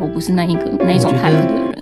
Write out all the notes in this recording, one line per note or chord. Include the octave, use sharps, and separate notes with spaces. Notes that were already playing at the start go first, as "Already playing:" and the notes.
Already playing: E4 G4
E4 G4
C#4 F4
C#4 F4
F4
C4 E4